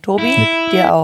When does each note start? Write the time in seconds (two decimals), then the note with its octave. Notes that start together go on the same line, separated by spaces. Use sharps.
0.19 E4